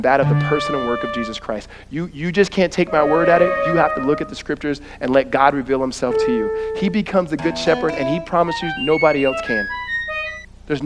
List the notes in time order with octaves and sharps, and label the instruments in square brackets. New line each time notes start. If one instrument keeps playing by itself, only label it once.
[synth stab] D3 [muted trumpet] D5
[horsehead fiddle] C#5 [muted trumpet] D#5
[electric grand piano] A4
[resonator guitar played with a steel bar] E2
B3
E4
[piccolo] A#5
G5
F7
C#7
F7
E5
G#6
B5
A#6
D#5
B6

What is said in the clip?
that of the person and work of Jesus Christ. You, you just can't take my word at it. You have to look at the scriptures and let God reveal himself to you. He becomes the good shepherd, and he promises nobody else can. There's